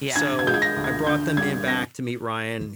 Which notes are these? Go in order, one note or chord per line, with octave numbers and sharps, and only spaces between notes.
D3 G#6
G#6
G#3 G6
G#6
A#6
D2
G#6
D3 G6
G3 G#6
C4 A#6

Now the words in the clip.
Yeah. So I brought them in back to meet Ryan.